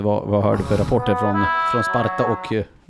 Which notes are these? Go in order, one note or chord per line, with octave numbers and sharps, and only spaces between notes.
C#3
B3
E4
F#3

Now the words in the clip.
Vad, vad hör du för rapporter från, från Sparta och eh,